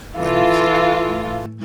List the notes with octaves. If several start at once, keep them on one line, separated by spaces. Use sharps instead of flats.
E3 F4 A4